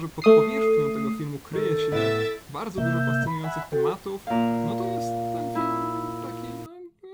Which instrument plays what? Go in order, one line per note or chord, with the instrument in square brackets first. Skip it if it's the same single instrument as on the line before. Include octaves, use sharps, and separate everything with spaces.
[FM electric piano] A3 D#6 C7
[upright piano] D#3 [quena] A4
[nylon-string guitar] A2 B3 [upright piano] E4 [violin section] E5 A6
[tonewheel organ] C3 A#3 E5 G6
B5
E5 F#5 G#5 B5
F#4 A4 G5
[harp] A#2 F5
E4